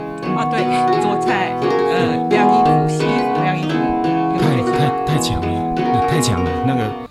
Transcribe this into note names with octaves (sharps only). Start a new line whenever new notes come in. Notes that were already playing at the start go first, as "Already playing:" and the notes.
Already playing: C#3 E3 G#3
D#3 F#3 B3 C#5
B2 F#3 B3 B4
F#4
E3 B3 G#4
B2 G#3 B3 B4
C#3 F#3 A#3 G#4
A#4
G#4
E3 B3
B2 G#3 B3 G#4
D#3 A#3
C#3 G#3 B3 B4
C#5
B4
D#3 A#3
D#4
C#3 G#3 B3 E4
C#3 E3 B3
B2 A#3
F#4
C#3 F#3 A#3 G#4
E3 G#3 B3
E3 G#3 B3
C#3 F#3 B3 B4
A#4
G#4
A#4
B2 G#3 B3
A#4
C#3 F#3 B3 B4
B2 A#3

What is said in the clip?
啊，对， 做菜，呃，晾衣服、洗衣服、晾衣服，有没有觉太太太强了，太强了，那个